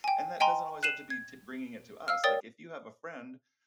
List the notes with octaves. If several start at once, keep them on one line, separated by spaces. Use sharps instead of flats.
G5 G#5
D#5 G5 G#5 A#5 C6
F#6 C7 D#7 E7 F#7
G#6
F5 E6 F6
A#4 C#5 D5 G5 D#6 A6